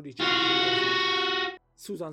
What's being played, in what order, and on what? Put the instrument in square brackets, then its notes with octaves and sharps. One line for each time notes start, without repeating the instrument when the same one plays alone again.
[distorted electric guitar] F4 F#4